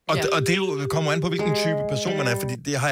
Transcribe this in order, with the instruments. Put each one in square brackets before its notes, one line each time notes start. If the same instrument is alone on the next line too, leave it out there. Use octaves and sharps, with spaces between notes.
[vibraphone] G4
[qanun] G#3
G3